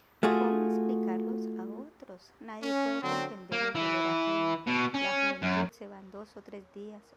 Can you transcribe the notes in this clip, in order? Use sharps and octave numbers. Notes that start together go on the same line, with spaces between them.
A3 F4 F#4 G#4
C#4
D3 F#3 C4
A#3
E3
B2
C#4
F#2